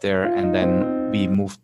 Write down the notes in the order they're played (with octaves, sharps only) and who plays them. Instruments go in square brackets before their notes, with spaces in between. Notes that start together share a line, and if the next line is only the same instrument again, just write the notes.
[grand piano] F4
D#4
C4
C4